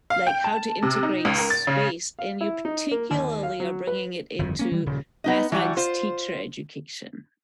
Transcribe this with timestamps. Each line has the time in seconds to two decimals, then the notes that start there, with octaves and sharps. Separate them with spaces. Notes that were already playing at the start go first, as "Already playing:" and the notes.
0.10 F5
0.27 G5
0.44 A5
0.82 C3
1.03 D#4
1.25 C#2
1.38 A#4
1.50 A6
1.67 C#3
2.19 F5
2.41 E4
2.65 D#4
2.91 A#3
3.11 D#2
3.43 F5
3.60 F#3
3.87 B4
4.39 G1 F2 D#3
4.59 A#3 C#4
4.71 E3 G3
4.86 D#1 C#3
5.24 B3 D#4 D#5
5.52 E3 F#3 G3 F#4
5.77 F4 C5